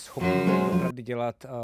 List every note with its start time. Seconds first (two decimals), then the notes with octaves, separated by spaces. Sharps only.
0.20 F#2 F3 F#3
0.47 G#3 C#4 G#4 C5
0.72 F3